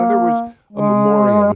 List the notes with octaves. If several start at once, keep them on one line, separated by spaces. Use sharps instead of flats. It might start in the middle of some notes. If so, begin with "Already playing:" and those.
Already playing: A#3
G#3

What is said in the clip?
then there was a memorial, a